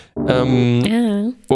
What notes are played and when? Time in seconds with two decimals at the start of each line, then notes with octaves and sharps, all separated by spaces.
0.16 D2 D3 G3 C4
0.48 G4